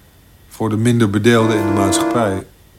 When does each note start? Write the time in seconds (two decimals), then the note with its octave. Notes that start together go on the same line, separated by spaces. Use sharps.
1.37 E3 A#3 D4 E4 F4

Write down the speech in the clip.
voor de minder bedeelden in de maatschappij.